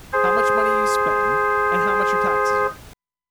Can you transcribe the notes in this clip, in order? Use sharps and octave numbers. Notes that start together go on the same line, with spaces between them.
G#4 C5